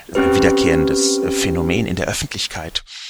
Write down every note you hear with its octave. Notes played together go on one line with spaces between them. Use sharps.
C4 C#4 G4 B4